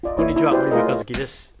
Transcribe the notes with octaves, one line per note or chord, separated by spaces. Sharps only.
F4 D5 D#5
A#3 E4 C#5
E4
E4 F#4 G4 B4 C5 D5
A3 F4 G#4 A#4 D#5
C#5